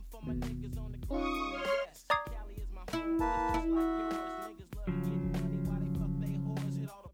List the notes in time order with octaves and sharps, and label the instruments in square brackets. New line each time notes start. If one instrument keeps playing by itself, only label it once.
[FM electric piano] D#2 B2
[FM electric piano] C#4 D#4 F4 [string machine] C#6 D#6
[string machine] C#5 C6 F6
[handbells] D5 A#5 D6 D#6 G#6 C7
[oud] E4
[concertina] A#3 B4 A5
[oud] E4
[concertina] F#4 E5
[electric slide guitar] C#3 F3 F#3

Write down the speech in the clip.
for my niggas on the grind from the west. Cali is my home, but it's just like yours. Niggas love to get money while they fuck they whores, hit all the